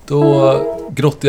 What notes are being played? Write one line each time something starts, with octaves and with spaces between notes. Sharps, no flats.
E4
G#4
E5
A#4